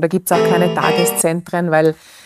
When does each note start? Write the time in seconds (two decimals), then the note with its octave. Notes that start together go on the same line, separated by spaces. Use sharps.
0.32 C3 E3 A3
0.81 B2 G3 A#3
0.98 A#4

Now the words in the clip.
Da gibt es auch keine Tageszentren, weil